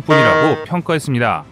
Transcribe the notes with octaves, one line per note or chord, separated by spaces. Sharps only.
D#3